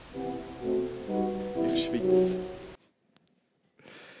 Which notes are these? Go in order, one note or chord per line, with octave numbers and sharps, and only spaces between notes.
C3 E3 B3
B2 A3 C4
G3 D#4 F#4 B4
C3 E3 G3 B3 E4
C3 D#3 F#3